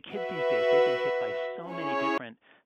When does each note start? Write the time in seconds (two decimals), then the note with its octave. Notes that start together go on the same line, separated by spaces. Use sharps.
0.15 F#4 B4 E5
1.70 C#4 E4 G#4 C#5